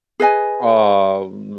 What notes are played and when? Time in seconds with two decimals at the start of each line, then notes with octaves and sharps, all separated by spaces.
0.20 G#4 B4 D#5 G#5